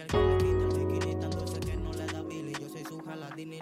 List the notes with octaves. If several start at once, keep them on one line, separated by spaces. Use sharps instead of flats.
F#2 F#3 F#4 G#4 D#5 B5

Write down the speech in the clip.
El que le quita el bikini tan dulce que no le da Billy. Yo soy su jaladini.